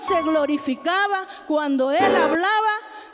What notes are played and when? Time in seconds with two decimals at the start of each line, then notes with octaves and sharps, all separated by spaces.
0.08 C#6
1.99 A#3 C#4 G#4 B4 D5 A5